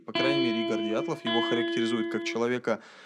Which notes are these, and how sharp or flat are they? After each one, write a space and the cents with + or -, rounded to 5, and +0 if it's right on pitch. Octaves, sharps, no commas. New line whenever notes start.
E4 +35
E4 +45